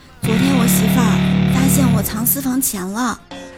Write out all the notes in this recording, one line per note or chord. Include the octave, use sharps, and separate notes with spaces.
D2 F#3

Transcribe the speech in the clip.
昨天我媳妇儿。”发现我藏私房钱了，